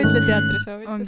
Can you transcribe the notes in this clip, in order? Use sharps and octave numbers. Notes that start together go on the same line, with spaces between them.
G#2 D#3 A3 C#4 F#6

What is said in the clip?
ütle teatri on